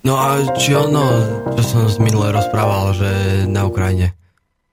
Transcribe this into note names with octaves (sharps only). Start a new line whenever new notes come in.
A#3 F5 A#5
C3
C5 F5
C2
C2 A#4 D5
C3
C5
C2
A#3
C2
C2
A#3
C2
D4
A#2 C5 F5
A#2
D5 G5
A#2
A#2
A#3
A#2
A#2
A#2
A#2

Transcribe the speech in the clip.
No a čo, no, čo som z minule rozprával, že na Ukrajine.